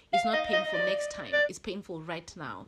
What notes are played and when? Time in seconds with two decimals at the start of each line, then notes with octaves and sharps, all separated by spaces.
0.13 F5
0.33 D#5
0.53 D#5
0.73 D5
1.33 D5